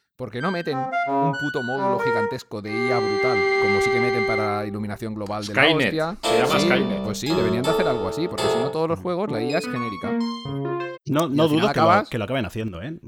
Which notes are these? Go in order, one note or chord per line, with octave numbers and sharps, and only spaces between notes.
G6
C4
F5
C#3
F#6
F#6
G3
A#4
G4 C7
A3 A#3 C4 D4 E4 F4
C2 D5
F#2 G#5
E2 A4
A#1 C3 G#4 A4
D3
D#7
B3
C#6
A#3
C6
C#3
F4
C5